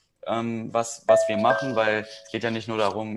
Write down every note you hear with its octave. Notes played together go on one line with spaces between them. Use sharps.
E5
C#5